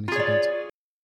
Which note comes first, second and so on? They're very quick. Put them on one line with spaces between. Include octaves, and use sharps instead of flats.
F4 G#4 C#5 D5